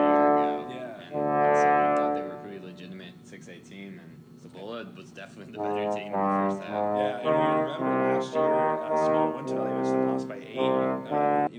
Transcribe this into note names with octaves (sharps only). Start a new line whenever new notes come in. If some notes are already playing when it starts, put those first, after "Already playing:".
Already playing: D2 D3
D2 D3
G#2
G2
G#2
D#2 D#3
C2 C3
D#2 D#3
D#2 D#3
C2 C3
C2 C3
D2 D3